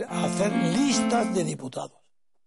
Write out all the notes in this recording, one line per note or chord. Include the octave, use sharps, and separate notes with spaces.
F3 A3
A#3 C#4
A3 C4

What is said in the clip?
hacer listas de diputados.